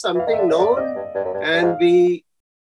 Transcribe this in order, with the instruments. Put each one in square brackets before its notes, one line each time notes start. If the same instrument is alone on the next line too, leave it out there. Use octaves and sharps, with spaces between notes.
[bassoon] E3 [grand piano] F5
[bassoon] D#3
[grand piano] E5
[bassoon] D3
[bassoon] C#3 [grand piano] D#5
[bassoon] D3
[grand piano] D5
D5
[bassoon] C3 [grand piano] D#5
[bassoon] G2
G2
F#2
G2
G2
[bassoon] G#2 [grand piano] F5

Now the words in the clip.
something known and we